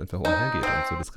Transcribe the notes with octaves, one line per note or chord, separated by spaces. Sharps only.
D#4
C4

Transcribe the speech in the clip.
einfach umhergeht und so das